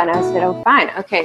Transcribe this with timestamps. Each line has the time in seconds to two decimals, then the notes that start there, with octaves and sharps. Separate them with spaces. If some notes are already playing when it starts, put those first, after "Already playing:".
0.14 B2 A3 E4 F#4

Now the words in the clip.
And I said, oh, fine, okay.